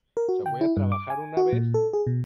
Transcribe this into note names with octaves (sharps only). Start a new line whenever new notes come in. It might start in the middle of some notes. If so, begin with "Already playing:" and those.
A#4
F#4
G5
E4
G2
D6
G#5
F#4
A#2
A4
G#4
B2